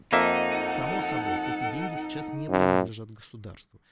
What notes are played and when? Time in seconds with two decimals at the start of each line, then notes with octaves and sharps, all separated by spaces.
0.13 F2 A#3 D#4 A4 E5 F#5
2.50 F#2